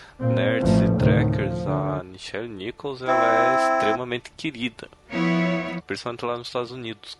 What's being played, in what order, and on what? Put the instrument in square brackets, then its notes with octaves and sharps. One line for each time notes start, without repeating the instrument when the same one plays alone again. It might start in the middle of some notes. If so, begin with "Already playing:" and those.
[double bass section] A#2 C4
A1 B2 F3 A3
D2 A2 C3 D#3 F#3
F3
D3
[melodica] C4 E4
[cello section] F3 B3 E4 C#5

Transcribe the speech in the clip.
nerds e trackers, a Michelle Nichols ela é extremamente querida. Principalmente lá nos Estados Unidos.